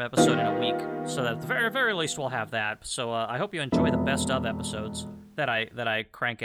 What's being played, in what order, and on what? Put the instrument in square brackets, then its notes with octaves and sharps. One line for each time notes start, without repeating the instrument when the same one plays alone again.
[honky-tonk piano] D#3 G3 A#3 B3 D#4 F4
[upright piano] E1 F2 B3 E5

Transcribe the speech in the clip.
episode in a week, so that at the very very least we'll have that. So uh, I hope you enjoy the best of episodes that I that I crank